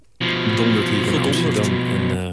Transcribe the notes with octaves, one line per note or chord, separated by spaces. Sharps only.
B2 F3